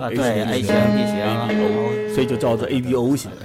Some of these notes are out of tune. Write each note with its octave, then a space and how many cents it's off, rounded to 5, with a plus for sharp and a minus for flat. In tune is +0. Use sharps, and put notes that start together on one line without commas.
G#3 +0
G#3 +35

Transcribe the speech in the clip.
啊，对，A 型、B 型、ABO，所以就叫做 ABO 型。